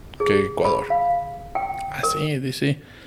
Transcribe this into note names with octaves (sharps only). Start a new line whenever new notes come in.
G#4
B5
F5
G5
A#4